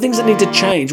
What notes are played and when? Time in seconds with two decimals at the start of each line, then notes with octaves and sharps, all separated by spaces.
0.12 D#3 G3 A#3 F4
0.54 F4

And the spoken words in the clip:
things that need to change?